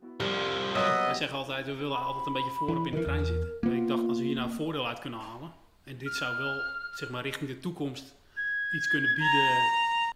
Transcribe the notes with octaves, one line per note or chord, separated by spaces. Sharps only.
C2 F3 G3
F#3 A#3 B3 D#5 E5
B5
E3
D#3 E3 A#4
E2
A#3 B3 F4
F6
G#6
A#5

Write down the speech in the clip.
Wij zeggen altijd, we willen altijd een beetje voorop in de trein zitten. En ik dacht, als we hier nou voordeel uit kunnen halen... en dit zou wel, zeg maar, richting de toekomst iets kunnen bieden...